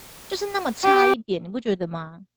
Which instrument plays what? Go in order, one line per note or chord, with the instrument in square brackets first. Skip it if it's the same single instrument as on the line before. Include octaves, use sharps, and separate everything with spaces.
[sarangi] G4